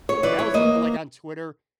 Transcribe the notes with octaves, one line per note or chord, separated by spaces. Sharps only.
C#5
E3 D5
C#5
A#3 D#5